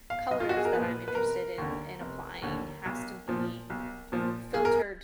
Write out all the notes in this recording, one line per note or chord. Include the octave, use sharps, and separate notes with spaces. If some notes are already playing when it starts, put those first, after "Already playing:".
F5
B1 D#5
F4
F#4
G#4
A#4
A#2 F3 B4
B4
F1 A#4
D#2 D3
F1
D#2 D3
B1
A#2 F3
B1
A#2 F3
B1 G#4
A#4